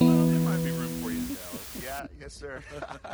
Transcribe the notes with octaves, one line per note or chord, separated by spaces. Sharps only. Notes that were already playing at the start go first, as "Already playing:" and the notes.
E3 B3